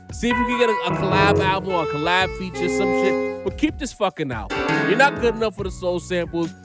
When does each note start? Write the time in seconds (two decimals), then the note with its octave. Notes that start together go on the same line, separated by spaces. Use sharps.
0.31 B4
0.52 B4 C#6 F6 D#7
0.90 D#3 E3 F#3
1.10 F#1
1.69 A4
2.54 C4 G#4
4.50 B3 C#4 D4 G4 A4 C5
4.68 E3 F#3 G#3 A3 C#4 D#4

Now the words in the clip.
See if you can get a, a collab album or a collab feature, some shit. But keep this fucking album. You're not good enough for the soul samples.